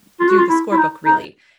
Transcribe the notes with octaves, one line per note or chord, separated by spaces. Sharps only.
F4
F#4
F4
E4
E4
D#4
D#4